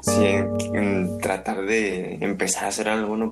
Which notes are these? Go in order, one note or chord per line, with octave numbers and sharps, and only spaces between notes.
G2 A#3 G#4 D5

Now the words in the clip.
Sí, en, en tratar de empezar a hacer algo, ¿no?